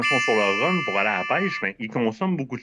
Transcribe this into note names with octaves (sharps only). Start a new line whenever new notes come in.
D6 A6 C7 D7 E7 F#7